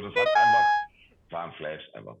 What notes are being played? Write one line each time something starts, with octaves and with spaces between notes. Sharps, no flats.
B4
D#5
G#5